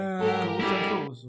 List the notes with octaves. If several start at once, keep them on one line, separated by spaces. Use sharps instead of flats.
G#2 G4 A4 A#4
G3 G#3 E4